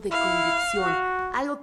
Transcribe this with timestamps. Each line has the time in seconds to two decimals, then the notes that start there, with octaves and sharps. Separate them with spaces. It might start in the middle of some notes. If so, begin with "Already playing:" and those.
0.11 E4 F5
0.77 F#4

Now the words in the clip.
de convicción, algo